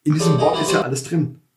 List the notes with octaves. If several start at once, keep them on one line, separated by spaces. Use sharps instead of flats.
C#3 G3 C4 A4
E2 D#4 E4
E3 F#3 A#3 E4 B4 C5
G3 C#4 F#4 C5 D5